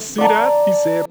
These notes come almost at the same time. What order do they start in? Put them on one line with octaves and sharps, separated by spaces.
D5 A5 A#5